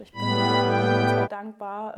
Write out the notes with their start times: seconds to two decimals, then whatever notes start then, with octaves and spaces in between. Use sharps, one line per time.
0.14 A2 G3 B3 B5
0.65 G5